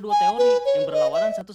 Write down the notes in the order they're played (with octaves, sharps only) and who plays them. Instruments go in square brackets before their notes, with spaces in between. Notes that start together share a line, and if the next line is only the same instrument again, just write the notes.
[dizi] G#5
B4
C#5
D#5
E5